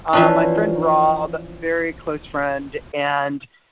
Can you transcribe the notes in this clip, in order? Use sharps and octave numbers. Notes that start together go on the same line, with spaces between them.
E3 F3 C#4 D4 B4 E5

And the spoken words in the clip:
Uh, my friend Rob, very close friend, and